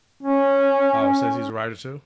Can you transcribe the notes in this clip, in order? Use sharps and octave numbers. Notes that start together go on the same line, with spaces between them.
C#4